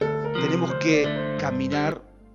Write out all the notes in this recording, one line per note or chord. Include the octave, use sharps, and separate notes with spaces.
D2 A4
A#4
C3 F3
D2 C5
D5
D3 A3
C5
G2
D3 G3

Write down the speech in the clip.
tenemos que caminar